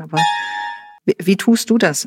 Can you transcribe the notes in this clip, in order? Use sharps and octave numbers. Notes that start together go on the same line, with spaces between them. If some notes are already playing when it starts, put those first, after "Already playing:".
G#5 A#5 A6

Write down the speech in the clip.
Aber wie, wie tust du das?